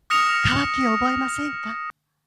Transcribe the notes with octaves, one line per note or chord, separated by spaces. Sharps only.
D#6 F6 A#6 C#7 E7 F7